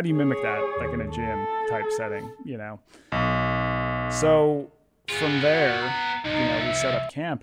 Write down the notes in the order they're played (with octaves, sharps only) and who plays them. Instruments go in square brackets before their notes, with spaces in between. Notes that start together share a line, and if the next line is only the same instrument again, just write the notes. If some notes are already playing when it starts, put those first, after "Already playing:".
[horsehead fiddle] G#4 C#5
A4
[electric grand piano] B1
[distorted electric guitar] B3 F4 [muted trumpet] G#4
[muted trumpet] F#4
A#5
[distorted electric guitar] C2 F3 [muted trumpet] D#4
[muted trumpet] E5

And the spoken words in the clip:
do you mimic that like in a gym type setting, you know? So from there, you know, we set up camp